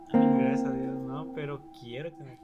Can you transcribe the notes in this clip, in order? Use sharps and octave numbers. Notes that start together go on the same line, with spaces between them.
A#3 C4